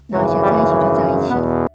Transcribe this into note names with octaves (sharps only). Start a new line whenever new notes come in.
G#1 F#2 C#3 E3 F#3
G3
E2 B2 B3